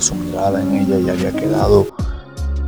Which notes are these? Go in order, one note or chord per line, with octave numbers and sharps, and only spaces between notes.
D4
C#4
C4
D#4
E4
F#4
G#4